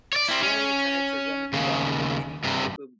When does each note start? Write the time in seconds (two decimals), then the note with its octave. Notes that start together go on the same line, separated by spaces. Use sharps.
0.13 C#5 D5
0.28 C4 E4
0.42 C#4
1.53 D#2 C#3
2.44 G2 C3